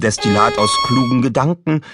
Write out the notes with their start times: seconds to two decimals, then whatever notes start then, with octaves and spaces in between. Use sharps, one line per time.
0.19 G#4
0.60 C#6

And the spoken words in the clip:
Destillat aus klugen Gedanken,